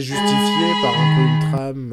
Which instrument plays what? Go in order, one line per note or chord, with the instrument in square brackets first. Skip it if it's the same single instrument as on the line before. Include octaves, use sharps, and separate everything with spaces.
[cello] G#3 [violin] G#4 B5
[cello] D#3